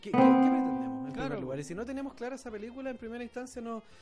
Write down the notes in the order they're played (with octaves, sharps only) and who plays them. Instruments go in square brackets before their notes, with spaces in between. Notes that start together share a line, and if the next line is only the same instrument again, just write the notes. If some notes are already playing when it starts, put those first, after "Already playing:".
[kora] B3 C4